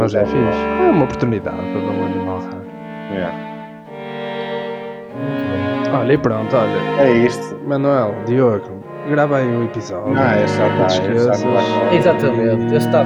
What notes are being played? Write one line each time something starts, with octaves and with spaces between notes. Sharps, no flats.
D2 D3 G3
F#3 A#3 C#4
E3 A3 D4
D3 G3 A#3
B2 G#3 C#4
D#3 G#3 C4 F4 A#4
D3 F#3 A#3
D3 F3 G#3
G#2 D#3 F#3 A#3 D4
A2 F#3 A#3 D#4
D#3 F#3 A#3 D#4 F#4